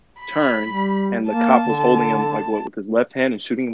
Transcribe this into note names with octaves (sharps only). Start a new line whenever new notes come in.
B5
G3
A#3 A5
D3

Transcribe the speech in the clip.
turned and the cop was holding him like what with his left hand and shooting him